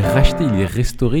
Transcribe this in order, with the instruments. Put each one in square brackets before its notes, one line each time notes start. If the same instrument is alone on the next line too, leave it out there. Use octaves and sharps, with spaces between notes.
[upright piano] C2 C3 F3 D5